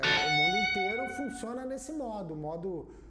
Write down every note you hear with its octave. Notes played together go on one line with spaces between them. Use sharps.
F#4 A4
F#5